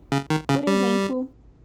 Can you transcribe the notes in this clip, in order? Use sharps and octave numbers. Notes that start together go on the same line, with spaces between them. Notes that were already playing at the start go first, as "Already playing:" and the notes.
C#3
D#3
C#3
G3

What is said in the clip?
Por exemplo,